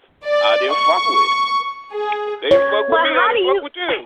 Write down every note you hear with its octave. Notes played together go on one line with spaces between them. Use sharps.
D5
C#6
G#4
C#5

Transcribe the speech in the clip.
I didn't fuck with. They didn't fuck with Well, me. I didn't you- fuck with them.